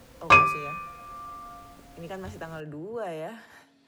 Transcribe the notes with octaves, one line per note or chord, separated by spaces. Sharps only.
D6 D#7